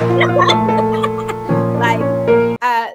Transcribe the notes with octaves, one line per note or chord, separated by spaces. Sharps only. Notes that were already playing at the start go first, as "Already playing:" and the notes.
Already playing: A#2 F3 A#3
F4
F4
A3 A4
A3 A4
A#2 F3 C#4
D4 D5
C#4 C#5
A#3 A#4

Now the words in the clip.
it done. like uh,